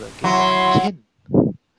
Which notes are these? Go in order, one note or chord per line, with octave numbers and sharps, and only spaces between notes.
F#3 E4 C6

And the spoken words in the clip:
Da geht man halt nicht hin.